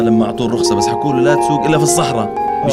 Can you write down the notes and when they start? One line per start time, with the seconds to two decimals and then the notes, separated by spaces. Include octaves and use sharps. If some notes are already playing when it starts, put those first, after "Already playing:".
Already playing: A#3 F4 G#4
0.19 G3
0.48 A#3 F4 G#4
0.66 A#5
0.79 G3 G#5
1.08 A#3 F4 G#4
1.29 A#5
1.37 G3 G#5
1.67 A#3 F4 G#4
1.88 F5
1.97 G3 G5
2.27 C#4 G#4
2.37 G#5
2.48 G5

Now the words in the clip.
لما أعطوه الرخصة بس حكوا له لا تسوق إلا في الصحراء. مش